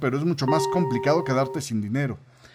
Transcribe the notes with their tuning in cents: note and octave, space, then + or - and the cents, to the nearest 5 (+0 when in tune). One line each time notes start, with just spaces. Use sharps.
G4 +0 A#5 +0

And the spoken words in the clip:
Pero es mucho más complicado quedarte sin dinero.